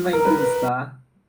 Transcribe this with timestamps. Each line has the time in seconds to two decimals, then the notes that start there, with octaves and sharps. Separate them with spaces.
0.13 A#4
0.25 B4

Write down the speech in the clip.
vai entrevistar